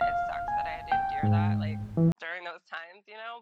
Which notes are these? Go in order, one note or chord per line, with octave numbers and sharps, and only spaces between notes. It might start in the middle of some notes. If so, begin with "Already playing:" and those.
F5
G#5
G5
G#2
E3